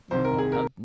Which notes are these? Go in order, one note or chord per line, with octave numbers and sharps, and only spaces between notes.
C2 C3 D#3 C5
A#4
G#4
A#4